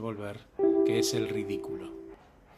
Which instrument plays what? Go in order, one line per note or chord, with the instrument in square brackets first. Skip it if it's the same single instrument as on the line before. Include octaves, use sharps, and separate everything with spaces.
[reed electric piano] E4 G4